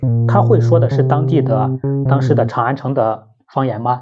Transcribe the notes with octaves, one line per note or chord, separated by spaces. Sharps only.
C3
A#2
C#3
C3
C#3
C3
A#2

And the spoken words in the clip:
他会说的是当地的。当时的长安城的方言吗？